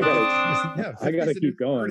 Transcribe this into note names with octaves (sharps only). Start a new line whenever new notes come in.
C4 D4 D#6